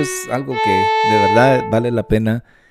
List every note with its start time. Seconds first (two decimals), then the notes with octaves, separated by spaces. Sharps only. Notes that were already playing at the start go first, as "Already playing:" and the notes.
Already playing: F#4
0.53 A4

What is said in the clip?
es algo que de verdad vale la pena